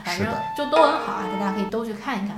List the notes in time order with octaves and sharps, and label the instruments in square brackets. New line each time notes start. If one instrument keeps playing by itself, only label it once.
[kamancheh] A5
[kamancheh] A#3 [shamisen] G#4 A#4 G#5
[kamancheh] D#4 A4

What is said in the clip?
反正就都很好啊，大家可以都去看一看。